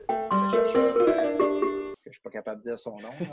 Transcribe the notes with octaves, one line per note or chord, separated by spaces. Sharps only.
A3 G5
G3 C6
A3 A#4
C4 A#4
F4 A#4
E4
E5
D4
D4 G4
G4